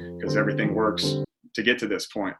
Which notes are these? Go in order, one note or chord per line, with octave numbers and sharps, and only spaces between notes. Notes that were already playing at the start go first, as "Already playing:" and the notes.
Already playing: F2
D3 G3 C4
F2
D3 G3 C4